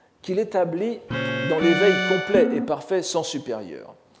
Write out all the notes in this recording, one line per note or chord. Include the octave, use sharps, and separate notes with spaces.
A#2 C#3 C#4 C5
F#3 D5 F#5
A#3 C4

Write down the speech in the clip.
qu'il établit dans l'éveil complet et parfait sans supérieur,